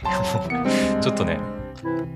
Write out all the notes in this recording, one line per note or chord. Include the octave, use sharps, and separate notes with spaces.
F#3 A5 C6
A#3 B3 C#7
G3 G#3 C4 D4
C3 E3 E4